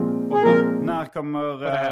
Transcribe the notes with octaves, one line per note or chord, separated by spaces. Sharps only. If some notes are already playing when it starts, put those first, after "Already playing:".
Already playing: A#2 F3 G#3 C4
G#4
A#2 F3 G#3 C4 A#4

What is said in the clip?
kolla. När kommer här.